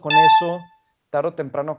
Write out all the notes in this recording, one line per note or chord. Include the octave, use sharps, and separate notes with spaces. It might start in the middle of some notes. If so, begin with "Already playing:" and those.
A5